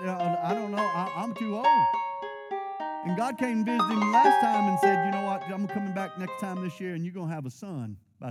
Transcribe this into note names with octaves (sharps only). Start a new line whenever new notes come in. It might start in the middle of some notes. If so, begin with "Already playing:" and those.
Already playing: C5
F4
G#4
C#5 C6
C#5
C#5
C#5 A#5
C#5
G#4
G4
D#4
D#4
D#4
D#4
D#6
C#6
C#5
C6
A#5
G4 G#5
C#5
G4
C#5
C#5
G4
D#5
C5
D#5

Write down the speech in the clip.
Uh, I don't know. I, I'm too old. And God came and visited him last time and said, You know what? I'm coming back next time this year and you're going to have a son by